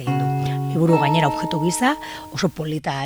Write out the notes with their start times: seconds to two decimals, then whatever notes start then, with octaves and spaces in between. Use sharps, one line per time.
0.07 C#3 F#4
0.89 D#4 A4